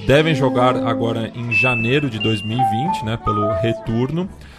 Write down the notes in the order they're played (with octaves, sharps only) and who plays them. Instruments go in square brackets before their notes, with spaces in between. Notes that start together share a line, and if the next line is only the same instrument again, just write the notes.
[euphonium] C4
[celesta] E7
F7
G5
A5
D#6
E5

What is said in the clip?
devem jogar agora em janeiro de 2020, né, pelo retorno.